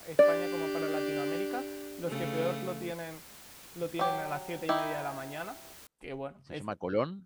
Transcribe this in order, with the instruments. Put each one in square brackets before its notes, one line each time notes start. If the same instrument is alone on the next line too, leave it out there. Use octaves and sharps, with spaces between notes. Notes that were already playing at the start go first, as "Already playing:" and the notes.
[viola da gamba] D4 G4 [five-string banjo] D5
[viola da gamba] C#3 A3
[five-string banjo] F#3 G4
D#4 E4 G4